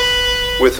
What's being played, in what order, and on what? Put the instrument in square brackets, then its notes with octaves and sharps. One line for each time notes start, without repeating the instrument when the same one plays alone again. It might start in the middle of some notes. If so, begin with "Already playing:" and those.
Already playing: [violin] B4